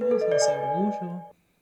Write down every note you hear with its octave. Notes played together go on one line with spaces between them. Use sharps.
B4
A4
D#5
D5
G#5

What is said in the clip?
vos, ese orgullo,